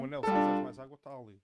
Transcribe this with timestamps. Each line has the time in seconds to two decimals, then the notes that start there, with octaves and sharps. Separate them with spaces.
0.23 A4
0.27 G3
0.31 F4
0.35 D4